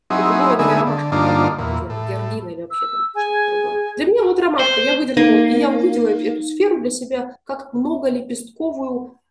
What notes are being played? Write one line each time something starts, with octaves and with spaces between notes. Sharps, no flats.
F#3 C4 D#4 E4 G#4
D3 G#3 B3 D#4 G#4 E5
D3
G2 D3 A#3 D4 D#4 F4
E2 A#2
A2
E6
G#4 G#5
C5
A#3 D#4